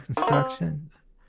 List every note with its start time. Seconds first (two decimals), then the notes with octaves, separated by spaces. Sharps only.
0.17 D#3
0.22 F#4
0.27 A#3
0.32 C4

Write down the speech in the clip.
construction.